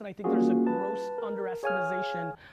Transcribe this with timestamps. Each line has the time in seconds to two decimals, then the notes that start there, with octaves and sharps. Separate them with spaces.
0.24 G3 A#3 C#4 F4 F#4 G#4
0.67 B4 A5
1.18 A#4
1.63 G#4 C#5 F5 G#5 D#6 F6